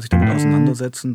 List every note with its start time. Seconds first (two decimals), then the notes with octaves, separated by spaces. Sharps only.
0.12 F2
0.22 A2
0.32 D3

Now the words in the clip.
sich damit auseinandersetzen.